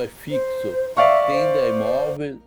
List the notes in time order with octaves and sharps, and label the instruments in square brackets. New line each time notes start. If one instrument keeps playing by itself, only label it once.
[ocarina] C5
[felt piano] D5 F5 C#6 [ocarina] E5
[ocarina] C5